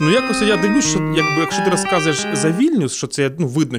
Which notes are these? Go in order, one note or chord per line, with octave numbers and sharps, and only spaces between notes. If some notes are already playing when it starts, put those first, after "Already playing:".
Already playing: C5 D#6
C4
D#4
D#3
G4 D6
G3 G#5
G4 G5
G#3